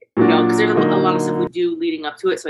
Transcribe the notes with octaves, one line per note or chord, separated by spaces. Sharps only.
A#2 F#3 A#3 D4 F#4
D3 F#3 A#3 D#4